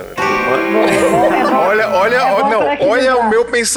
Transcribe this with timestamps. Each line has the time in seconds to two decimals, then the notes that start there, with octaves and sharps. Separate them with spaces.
0.18 G3 B3 F#4 G4 C5 A5
0.52 A2 E4
1.51 A3 E5
2.00 F3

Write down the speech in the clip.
Eu falei, é bom, é bom, olha, olha, é não, olha o meu pens...